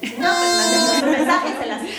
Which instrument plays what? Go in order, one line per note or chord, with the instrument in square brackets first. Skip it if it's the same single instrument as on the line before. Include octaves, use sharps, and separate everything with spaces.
[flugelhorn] F4 [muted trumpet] C5
[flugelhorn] E4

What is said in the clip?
Si no, pues mándenos un mensaje y se las,